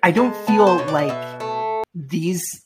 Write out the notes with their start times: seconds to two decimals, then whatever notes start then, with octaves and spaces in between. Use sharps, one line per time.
0.17 G#3 A5
0.47 B3 A5
0.67 C5
0.78 B2 C#5
0.88 D5
0.98 D#5
1.09 B2 E5
1.40 A3